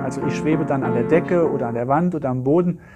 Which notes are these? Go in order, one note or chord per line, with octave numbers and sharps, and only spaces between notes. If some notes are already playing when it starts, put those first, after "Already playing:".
Already playing: C#3 F3 A3
F3 A3
C#3
F3 A3
C#3
F#3 A3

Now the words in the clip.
Also ich schwebe dann an der Decke oder an der Wand oder am Boden,